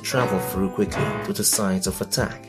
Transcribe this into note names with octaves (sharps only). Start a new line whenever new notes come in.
C#5
C#2 B2 F#3 B3 B4
B1 A2 G#3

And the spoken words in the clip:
travel through quickly to the sites of attack.